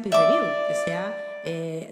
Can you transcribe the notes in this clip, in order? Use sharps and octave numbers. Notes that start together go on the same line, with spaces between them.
D5 E5 D6